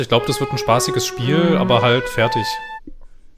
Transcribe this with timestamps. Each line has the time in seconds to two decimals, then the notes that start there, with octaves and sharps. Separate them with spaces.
0.17 G#4
0.69 F#4
1.23 F#3
1.70 B4
2.21 A5